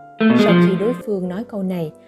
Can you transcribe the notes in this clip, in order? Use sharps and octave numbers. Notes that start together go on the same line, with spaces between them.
A3
B2
G#3
F3